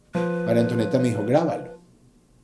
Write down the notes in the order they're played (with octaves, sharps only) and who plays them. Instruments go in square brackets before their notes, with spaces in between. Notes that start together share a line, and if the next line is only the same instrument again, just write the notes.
[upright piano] F3 [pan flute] B4